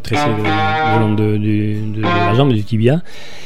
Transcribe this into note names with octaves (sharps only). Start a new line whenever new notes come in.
D3
D#3
F3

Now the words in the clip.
tressées le long de, la jambe, du tibia.